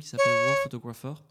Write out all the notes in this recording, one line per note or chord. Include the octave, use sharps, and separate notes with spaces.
C#5